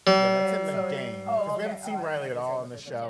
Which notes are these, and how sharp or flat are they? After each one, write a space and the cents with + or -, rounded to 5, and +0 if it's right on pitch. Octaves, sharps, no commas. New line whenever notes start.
G3 -40